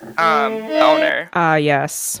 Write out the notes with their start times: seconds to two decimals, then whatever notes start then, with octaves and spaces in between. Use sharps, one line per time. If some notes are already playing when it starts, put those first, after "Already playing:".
0.21 A3
0.70 D#4 E5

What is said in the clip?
Um, the owner Ah, yes.